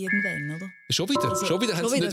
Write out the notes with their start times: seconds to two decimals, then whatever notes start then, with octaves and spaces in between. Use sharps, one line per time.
0.07 G#6 A6 C7 C#7
1.15 F4 F#4 D5 B5 C6 E6